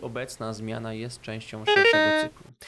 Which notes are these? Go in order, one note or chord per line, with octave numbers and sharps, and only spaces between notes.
G#4
G4
A#4
D#4